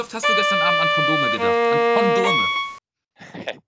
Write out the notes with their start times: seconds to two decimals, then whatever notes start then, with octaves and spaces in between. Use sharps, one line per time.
0.23 D5
1.39 A#3
2.25 C#6